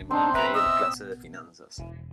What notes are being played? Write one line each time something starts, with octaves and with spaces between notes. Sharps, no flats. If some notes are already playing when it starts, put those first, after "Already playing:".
C4 D4 D#4 C5
B4 E5 A#5
D#5 E6